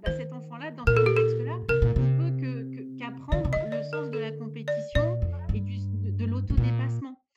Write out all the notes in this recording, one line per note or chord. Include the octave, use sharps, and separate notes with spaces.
D#3 C5
A#2 A#4
A4
G4
A4
C3 A#4
A#2
C3
D3 D5
C3
D3 D#5
D5
A#4
A4
D5
A#2 D5
F2
G2
A2
A#2